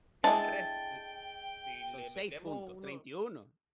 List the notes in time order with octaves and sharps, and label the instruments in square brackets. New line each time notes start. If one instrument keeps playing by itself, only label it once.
[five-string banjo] G#3 E4 A4 [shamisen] D4 G#4 [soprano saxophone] G5 [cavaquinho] A5